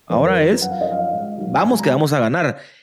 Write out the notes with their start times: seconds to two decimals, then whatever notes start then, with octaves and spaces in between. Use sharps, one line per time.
0.10 F2 B4
0.24 A#4
0.35 F3 B4
0.61 F#2 F#5
0.71 F5
0.81 D#5
0.87 F3 F5
1.13 G#2
1.38 D#3 F#3
1.62 G#2 G#5
1.79 A#5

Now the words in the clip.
Ahora es, vamos que vamos a ganar.